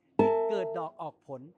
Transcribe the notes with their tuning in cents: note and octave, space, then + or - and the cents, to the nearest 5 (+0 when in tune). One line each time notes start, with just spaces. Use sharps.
A#4 -40 E5 +5 A5 -30